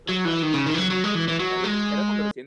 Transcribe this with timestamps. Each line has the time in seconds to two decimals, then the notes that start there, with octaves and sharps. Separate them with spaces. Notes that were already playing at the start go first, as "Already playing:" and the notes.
0.09 F#3
0.25 E3
0.42 D#3
0.54 C#3
0.66 D#3
0.74 E3
0.78 F#3
0.91 F#3
1.04 G#3
1.15 E3
1.28 E3
1.40 F#3
1.64 G#3